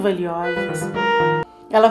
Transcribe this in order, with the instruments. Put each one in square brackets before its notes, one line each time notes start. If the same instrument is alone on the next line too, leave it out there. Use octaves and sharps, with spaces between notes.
[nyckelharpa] B4
[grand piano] F3 G3
D#3 F3
F3 G3
[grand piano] F#3 G#3 [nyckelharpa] A#4
[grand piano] D#3 F3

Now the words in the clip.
valiosas. Ela